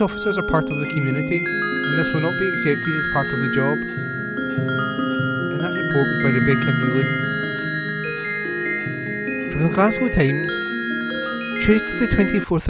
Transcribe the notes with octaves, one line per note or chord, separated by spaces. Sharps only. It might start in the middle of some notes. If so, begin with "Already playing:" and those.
Already playing: G#3 F6
G#4
G#3
C4
D#4 D#7
C7
D#3
C7
C4
C7
F4 C7
G#6
G#3
D#6
C4
G#6
F6
C4 G#6
C3
F3
A#3 C7
A#2 A#6
F6
F3 G#6
G#4
A#3
F4
F4
C3
G#3
C4 F6
C3
F6
G#3 D#6
C4 D#6
C3
F3
D#4 F6
A#6
D#3
G#6
A#3 A#6
A#3 C7
A#6
C3 C7
D#6
D#3 F6
C4 D#6
C3 C7
G#3 G#6
D#4 F6
D#3 G#6
A#6
G#3 G#6
A#4 D#7
G#3 C7
F4 A#6
A#6
D#4 C7
C3
G#3 C7
C4 D#7
F3
D#7
G#3
C5 C7
G#3 A#6
F4 G#6
A#4 F6
A#3
D#4
G#6
C5 F6
A#3 D#6
D#7
G#4
C7
D#4 G#6
F6
F3
A#6
C4
C7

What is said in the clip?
officers are part of the community, and this will not be accepted as part of the job. And that report was by Rebecca Newlands. From the Glasgow Times, Tuesday the 24th